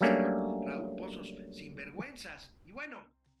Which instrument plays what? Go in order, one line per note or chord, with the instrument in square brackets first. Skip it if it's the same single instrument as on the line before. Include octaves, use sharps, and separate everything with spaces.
[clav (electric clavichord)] F#3 G3 A3 A#3 C#4 D4